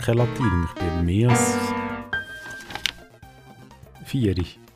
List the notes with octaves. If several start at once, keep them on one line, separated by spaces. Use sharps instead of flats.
D#3 A3
A#5 B5 D6 F6 G#6
D#4 G4
G2 A#3 B3
G6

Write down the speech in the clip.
kein Latein und ich bin mehr als vier.